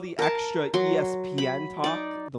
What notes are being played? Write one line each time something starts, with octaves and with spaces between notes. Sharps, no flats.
A#4 A5
F#3 C6
B5
D#4 D5